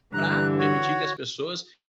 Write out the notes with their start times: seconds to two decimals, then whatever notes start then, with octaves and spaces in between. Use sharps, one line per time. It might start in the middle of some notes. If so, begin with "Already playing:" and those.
0.14 G2 D3 E3 A#5 F#6
0.59 F#4 C#5 F#5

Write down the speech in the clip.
para permitir que as pessoas